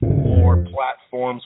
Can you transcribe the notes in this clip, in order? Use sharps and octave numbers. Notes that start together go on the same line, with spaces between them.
A2
C#3
C3
A2
F2